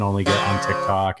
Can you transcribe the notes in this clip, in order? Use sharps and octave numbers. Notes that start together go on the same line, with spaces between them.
C#3 F3